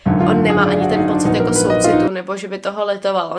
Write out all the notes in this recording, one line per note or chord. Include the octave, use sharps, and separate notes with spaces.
G#1 F#2 D3
F4
G#4
D5
F#4
D#4
D4
A#1 G#2 F#3 B3 D#4
A#4
B4
D#5
F4
D#4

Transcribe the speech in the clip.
on nemá ani ten pocit jako soucitu, nebo že by toho letoval.